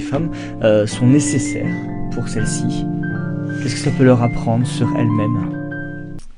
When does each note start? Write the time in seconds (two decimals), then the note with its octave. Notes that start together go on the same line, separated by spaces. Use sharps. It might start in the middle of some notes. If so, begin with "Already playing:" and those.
Already playing: D4
0.16 A2 F3 C4
0.89 A2 G3 B3 D4 B6
1.08 A6
1.26 B6
1.45 C7
1.62 C3 F3 A3 B6
1.88 A6
2.13 F6
2.37 D3 F3 A3 G6
3.03 G6
3.10 A2 G3 D4 F6
3.30 F6
3.49 G6
3.68 C7
3.85 D3 F3 C4 B6
4.23 C7
4.60 D3 F3 B3 D4 A6
4.84 B5
5.10 C6
5.34 A2 F3 B3 A6
5.53 G6
5.71 G6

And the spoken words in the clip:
femmes, sont nécessaires pour celles-ci Qu'est-ce que ça peut leur apprendre sur elles-mêmes?